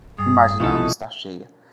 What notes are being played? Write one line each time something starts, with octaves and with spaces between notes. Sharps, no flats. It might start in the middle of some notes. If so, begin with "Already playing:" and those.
G2 G#4
C2 B2 F3 C#4 D#4 E4 A4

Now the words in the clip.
imaginando estar cheia